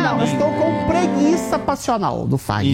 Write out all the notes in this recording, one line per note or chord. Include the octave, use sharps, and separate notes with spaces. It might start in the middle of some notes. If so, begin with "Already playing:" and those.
A#2 G3 C4 D4
A#3
A#3
A3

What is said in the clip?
Não, eu estou grunindo. com preguiça passional do Fagner.